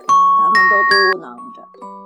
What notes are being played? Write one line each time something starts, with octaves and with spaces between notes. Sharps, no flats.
C#6
A#6
G#6